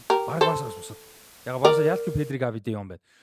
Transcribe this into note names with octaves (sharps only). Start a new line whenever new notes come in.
G4 A#4
A4 C5
A#4 D5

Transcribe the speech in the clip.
Баг Барсагаас бусаад. Яг Барса яалч Педриг авид юм байна.